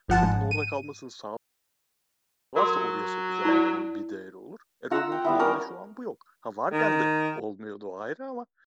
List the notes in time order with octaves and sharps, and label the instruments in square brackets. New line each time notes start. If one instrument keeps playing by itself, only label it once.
[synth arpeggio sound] G1 F3 F#5 A5
G#2
D#7
[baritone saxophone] F#3 [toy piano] A#4 C6
[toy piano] E4 D5
[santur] F4 F#5 A#5 E6
G5
G3 B3 E4
C#4 A#4 D5 A#5
[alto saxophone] D#3